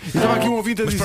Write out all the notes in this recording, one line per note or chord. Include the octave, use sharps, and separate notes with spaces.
F2 B2 F3 A3
A#5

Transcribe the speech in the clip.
E estava aqui um ouvinte a Mas dizer.